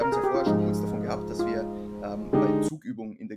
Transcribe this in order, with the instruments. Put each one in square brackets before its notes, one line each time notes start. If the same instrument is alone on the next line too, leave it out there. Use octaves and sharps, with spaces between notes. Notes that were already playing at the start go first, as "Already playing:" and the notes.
[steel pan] A#4
G#4
G4
F4
[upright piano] G#2 F3 G#3 [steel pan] D#4
[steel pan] F4
[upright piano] D3 G#3 D#4 [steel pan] G4